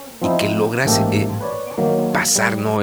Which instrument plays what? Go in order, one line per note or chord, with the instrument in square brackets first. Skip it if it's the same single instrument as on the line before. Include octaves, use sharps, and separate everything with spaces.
[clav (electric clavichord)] F3 C4 D#4 E4
A1 G#2 A3 A#3 G4 A4
B4 C#5 D5
D#3 F#3 A#3
G3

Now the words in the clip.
y que logras eh, pasar, ¿no?